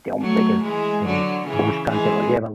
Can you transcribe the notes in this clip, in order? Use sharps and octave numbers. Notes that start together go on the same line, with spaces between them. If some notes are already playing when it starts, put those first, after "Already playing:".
F#3 A3
E3 G#3
D3 F#3
C#3 E3
E3 G#3